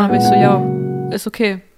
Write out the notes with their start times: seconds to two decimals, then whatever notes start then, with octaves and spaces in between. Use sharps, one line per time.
0.08 A#2 G#3 B3 F#5
0.25 F#5
0.40 C#3 F#3 A#3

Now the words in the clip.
dann bin ich so, ja, ist okay.